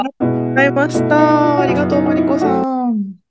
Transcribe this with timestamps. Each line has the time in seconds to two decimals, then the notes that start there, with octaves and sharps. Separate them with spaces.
0.20 B2 G#3 B3 E4
0.57 F#4
0.94 B2 A3 E4
1.19 D#4
1.43 E4
1.57 F#4
1.68 F#2 C#3 F#3 B3 E4
1.92 D#4
2.06 D#4
2.17 E4
2.41 F#3 A3 F#4